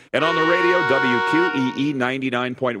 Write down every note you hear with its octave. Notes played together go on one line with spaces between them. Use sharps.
F#4 A#4